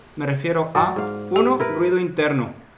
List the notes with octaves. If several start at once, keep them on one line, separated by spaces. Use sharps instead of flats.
F#3 D5
G#2 F5
G4
E4 A#4 B4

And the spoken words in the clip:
me refiero a uno, ruido interno.